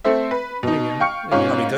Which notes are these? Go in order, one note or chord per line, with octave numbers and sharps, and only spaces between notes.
A3 C4 A4 C5 E5
B4
B2 D#4
F5 G5 C#6 F6 C#7
G#2 C#4 F4 C#5 F5